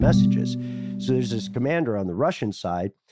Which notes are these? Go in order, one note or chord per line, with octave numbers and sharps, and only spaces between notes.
B2 G3